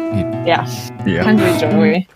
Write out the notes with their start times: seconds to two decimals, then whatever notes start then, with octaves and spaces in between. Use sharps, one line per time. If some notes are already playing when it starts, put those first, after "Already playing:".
Already playing: E4
0.11 B2
0.33 B2
0.55 B2
0.77 B2
0.99 B2
1.21 B2 F#4
1.38 E4
1.43 B2
1.54 D#4
1.65 B2
1.71 G#3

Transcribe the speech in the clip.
Nee. Ja. ja. Hungry Joey.